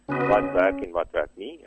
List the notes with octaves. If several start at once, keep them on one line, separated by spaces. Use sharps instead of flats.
C#3 B3 C#4 F#4 B4 D#5
C#4